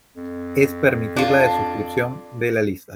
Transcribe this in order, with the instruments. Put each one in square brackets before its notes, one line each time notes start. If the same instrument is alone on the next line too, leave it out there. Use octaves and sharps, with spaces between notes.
[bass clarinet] F2
[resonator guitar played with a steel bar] D4 F4